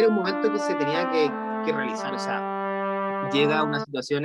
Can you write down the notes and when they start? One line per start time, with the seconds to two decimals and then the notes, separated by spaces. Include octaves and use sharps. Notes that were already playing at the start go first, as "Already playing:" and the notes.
Already playing: F4
0.25 D4
0.59 D4
0.93 C4
1.28 A3
1.98 G3
3.37 A3